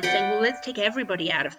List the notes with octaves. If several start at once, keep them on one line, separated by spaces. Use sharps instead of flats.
D5 F#5 G5 B5